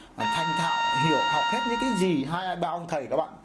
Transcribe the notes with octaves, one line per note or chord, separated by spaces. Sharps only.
A#5 F6